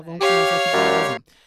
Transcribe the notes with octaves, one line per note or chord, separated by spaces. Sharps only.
G4 C#5 F5
F#2 G3 G#3 G4